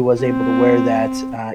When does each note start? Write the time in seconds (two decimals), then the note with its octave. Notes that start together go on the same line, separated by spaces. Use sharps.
0.21 C4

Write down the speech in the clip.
was able to wear that. Uh,